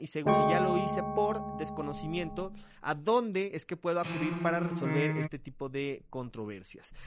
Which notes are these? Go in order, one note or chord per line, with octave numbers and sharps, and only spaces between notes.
D2 G#3 G5 C#6
E3 F3
D#3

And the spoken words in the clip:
Y segundo, si ya lo hice por desconocimiento, ¿a dónde es que puedo acudir para resolver este tipo de controversias?